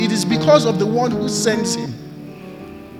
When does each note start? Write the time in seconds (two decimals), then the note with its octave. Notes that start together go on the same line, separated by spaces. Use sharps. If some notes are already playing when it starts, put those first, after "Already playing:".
Already playing: F3
0.30 D#3
1.11 G#3
1.52 A#3